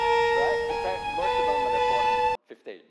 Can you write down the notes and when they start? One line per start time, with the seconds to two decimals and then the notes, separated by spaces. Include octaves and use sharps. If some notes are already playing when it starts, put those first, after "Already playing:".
Already playing: A#4 A5
0.69 G#5
1.21 B4 A5
1.74 B4